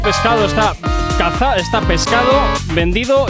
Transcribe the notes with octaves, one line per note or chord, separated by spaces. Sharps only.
D5 D#5 G5 G#5 C6
D3 D4 A4
D#4 F4
A#5
D#3 C4
A3 C#4 G#4 C#5 D5 B5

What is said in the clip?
pescado está caza, está pescado, vendido